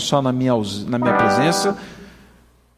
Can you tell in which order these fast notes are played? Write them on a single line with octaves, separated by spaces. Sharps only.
D#4 G3 B3 D4 G4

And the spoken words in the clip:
só na minha, na minha presença,